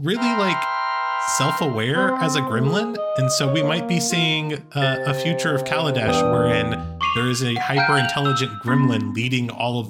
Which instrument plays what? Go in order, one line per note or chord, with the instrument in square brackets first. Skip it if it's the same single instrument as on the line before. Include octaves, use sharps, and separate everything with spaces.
[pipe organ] B4 E5 G5 A#5 C6 F6
[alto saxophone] C4
A3
G#4
D#5
D#5
C#5
A#3
F4
D#3
[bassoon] C3 [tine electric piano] A6
[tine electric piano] E2 G5 D#6 [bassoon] G2
[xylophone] C#6 D6 C7 D#7 F7
F#5
F5 G5 A#5 F6 G6 D7
G6 F7 F#7
E6
[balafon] B3 C#4